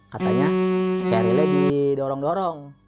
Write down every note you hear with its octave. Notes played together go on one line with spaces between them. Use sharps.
F#3
F#3